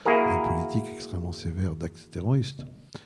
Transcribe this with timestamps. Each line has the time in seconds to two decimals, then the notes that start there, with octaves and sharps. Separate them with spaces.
0.05 A#3 E4 F#4 G#4 A#4